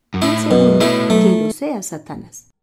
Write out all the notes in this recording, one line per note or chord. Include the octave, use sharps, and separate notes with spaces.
F#2
A2 E4
F#2 B2
A2 E4
F#2 A3